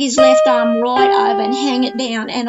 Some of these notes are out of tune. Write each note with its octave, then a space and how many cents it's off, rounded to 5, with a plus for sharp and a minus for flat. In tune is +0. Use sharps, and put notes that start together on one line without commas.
D#5 -5
G4 +20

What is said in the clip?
his left arm right over and hang it down, and